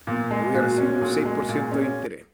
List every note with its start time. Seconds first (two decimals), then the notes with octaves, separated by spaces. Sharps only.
0.07 A#2 B3
0.31 G#3
0.54 A#2 F#4
0.78 C#4
1.01 A#2 G#4
1.25 G#3
1.48 A#2
1.72 C#4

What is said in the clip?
Y voy a recibir un 6% de interés.